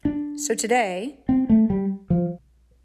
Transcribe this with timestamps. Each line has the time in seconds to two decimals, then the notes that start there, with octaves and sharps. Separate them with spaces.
0.05 D4
1.29 C4
1.49 A3
1.70 G3
2.10 F3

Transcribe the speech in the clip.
so today